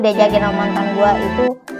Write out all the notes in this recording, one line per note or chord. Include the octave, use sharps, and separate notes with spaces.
F#3 A3 E4 A5
B5
E6
A5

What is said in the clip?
diajakin sama mantan gue itu